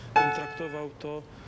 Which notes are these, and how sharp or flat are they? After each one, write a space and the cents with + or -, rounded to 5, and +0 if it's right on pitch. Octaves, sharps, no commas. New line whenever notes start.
A4 +0 F#5 -5 A5 -40